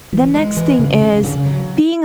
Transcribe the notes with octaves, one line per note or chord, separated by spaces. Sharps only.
E3
G#3
E3
C#3
C#3
C#3
F#3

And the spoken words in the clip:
the next thing is being